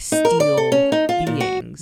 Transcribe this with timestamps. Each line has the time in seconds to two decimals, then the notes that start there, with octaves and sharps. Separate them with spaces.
0.12 D#4
0.25 A#4
0.40 D5
0.57 A4
0.72 C#4
0.92 D#4
1.09 F4
1.27 A#2
1.40 F#4